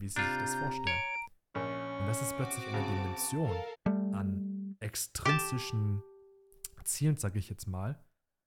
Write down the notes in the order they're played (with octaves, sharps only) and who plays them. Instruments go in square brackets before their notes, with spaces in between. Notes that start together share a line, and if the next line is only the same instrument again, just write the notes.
[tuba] C3 [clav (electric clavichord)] D4 F4 [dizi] A#5 [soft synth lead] G6
[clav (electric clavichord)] C#5 [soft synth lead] D7
[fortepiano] A#1 [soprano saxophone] C#4
[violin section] C4 F#4 D6
[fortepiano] C#3 [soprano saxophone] A5
[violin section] A4 A#4 F5
[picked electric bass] G3 A3
[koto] G4 A5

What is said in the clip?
wie sie sich das vorstellen. Und das ist plötzlich eine Dimension an extrinsischen Zielen, sage ich jetzt mal,